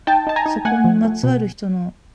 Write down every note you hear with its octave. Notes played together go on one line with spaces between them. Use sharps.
D#4 G5 A5
D#4 A5
G#5 A#5
D#4
A3 F#5 G#5
F3
A3
B2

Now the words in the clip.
そこにまつわる人の